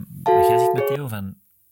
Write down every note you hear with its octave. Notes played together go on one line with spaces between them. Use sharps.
F#4 A4 F5 A5
G#4 C#5